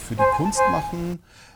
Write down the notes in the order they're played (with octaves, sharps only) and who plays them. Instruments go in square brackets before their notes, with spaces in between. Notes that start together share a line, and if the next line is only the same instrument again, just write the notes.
[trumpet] C5 [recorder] G#5
[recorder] G#5
A5
[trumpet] C5 [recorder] G#5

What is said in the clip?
für die Kunst machen?